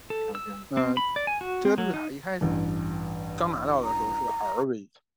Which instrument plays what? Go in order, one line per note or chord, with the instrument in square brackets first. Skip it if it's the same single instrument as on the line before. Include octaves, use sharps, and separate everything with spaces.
[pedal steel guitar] A4
E6
C4
B5
D5
G#5
F#4
C4
F#3
D#4
[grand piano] A1 G2
[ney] A#5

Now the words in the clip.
条件吗？嗯，这个绿卡一开始 刚拿到的时候是个 RV。